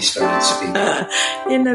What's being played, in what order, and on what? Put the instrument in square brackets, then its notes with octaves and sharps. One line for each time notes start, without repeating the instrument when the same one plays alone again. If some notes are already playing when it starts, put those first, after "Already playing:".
[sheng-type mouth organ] A3 C4 A4 D5 A5 [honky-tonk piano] D4 G4
[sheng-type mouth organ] E4 C5 G5
[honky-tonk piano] G4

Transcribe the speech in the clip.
started speaking. You didn't